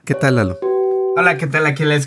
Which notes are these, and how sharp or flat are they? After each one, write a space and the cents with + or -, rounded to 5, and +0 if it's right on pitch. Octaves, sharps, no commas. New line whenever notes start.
G4 +0 C#5 +0
G4 -45 B4 +0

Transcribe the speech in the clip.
¿Qué tal, Lalo? Hola, ¿qué tal, Aquiles?